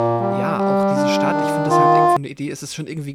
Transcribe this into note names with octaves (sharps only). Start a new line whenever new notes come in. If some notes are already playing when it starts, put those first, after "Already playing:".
Already playing: A#2
G3
G3
D4
D#3
F4